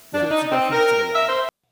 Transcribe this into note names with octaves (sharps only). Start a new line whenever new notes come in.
D4
D#4
C4
A#4
E5
C5